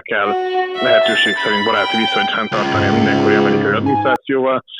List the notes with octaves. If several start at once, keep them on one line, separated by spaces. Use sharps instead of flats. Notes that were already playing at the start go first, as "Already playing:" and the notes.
F#4
E5
A6
B5
G5
C#2
G#2
G#5